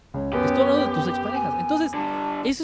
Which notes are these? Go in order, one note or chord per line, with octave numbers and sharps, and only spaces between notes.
C#2 C#5
F#2 B3 G4
G#5
D3 G3 A5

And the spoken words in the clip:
Estoy hablando de tus exparejas. Entonces, ese